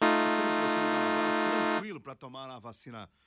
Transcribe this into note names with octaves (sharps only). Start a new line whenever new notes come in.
A3 D#4 F4